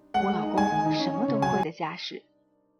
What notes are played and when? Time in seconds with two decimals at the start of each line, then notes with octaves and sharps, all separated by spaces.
0.14 G#3 F#5
0.28 G#3
0.43 D#4
0.56 G#3 G#5
0.72 D#3
0.86 D#4
0.99 C#4
1.14 C#4
1.28 C#3
1.42 F#3 G#5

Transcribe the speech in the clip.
我老公什么都会”的架势，